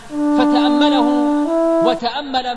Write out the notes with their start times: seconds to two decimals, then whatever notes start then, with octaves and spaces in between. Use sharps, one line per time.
0.12 D4
1.45 E4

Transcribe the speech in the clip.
فتأمله وتأمل